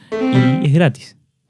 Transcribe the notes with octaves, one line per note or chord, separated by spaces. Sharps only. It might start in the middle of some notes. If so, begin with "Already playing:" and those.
A3
C4
G3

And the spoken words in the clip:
Y es gratis.